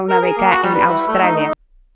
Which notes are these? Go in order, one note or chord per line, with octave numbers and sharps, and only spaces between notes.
A#4
G#4
A#3
F#4
G3
B4
E4
A3
D#4
D#4